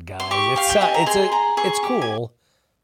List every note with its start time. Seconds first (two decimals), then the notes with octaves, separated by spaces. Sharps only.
0.20 C6
0.31 G4 C#6
0.56 G4 F5
0.69 G5
0.81 D#5 G#5
0.94 A#5
1.06 G#4 C6
1.32 G#4 A#5
1.57 G#4 C#6
1.83 G4
2.02 G#5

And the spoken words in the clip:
guys. It's not. It's a. It's cool,